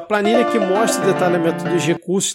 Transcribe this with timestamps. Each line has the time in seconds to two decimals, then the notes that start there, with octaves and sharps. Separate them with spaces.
0.25 F4
0.34 D4
0.48 F4
0.62 D4
0.75 C4
0.88 D4
1.02 D3
1.16 F3
1.29 D3
1.46 F3
1.65 D3